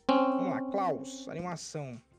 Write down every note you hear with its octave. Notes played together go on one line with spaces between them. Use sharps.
C4 C#4